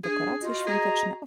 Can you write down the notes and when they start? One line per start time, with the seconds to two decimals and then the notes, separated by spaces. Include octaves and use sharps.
0.03 D4 G#4
0.42 F4 F#4 D#5
0.67 G#4 A#5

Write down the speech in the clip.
dekoracje świąteczne, a